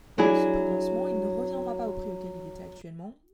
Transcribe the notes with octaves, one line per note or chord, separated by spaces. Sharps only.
F#3 D4 E4 G#4